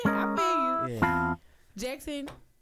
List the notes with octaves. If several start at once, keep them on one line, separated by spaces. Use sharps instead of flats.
G#3 C#4 A#4 D#5
E4
E2 C4 F4 F5 A5 B5